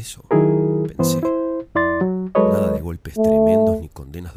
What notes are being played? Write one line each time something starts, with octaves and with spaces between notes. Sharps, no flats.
D#3 F#3 E4 G#4 A#4
G2 E3 B3 C5
E4 C5
F2 E4 D5 C6 A6
F#3
F#3 G#3 A4 B4 C#5 D#5
A3